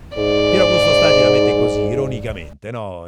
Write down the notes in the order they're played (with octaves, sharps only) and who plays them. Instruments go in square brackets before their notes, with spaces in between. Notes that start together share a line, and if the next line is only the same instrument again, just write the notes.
[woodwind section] G#2 [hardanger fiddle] D5